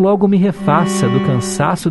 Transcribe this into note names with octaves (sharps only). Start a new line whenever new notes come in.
G3 F#4